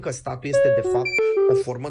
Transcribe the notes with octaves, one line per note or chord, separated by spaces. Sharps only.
C#5
F#4
D7
A4
G4